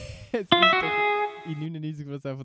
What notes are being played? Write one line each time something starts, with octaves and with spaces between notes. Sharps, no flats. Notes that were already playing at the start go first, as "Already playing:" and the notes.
F4
E5
F#4
G#4